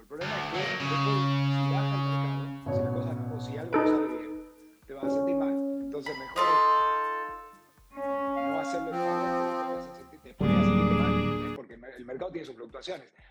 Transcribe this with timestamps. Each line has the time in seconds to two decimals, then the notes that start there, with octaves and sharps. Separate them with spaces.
0.21 D2
0.54 F#3 A#3
0.80 C#3
2.66 A1 B2 C#5
3.73 D#4 A4 B4 D7
5.03 C#4
6.06 B5
6.36 D#4 F4 A4
7.94 C#4
8.36 F5
8.90 F3 C4
10.40 D1 G3 A#3 D4 G#4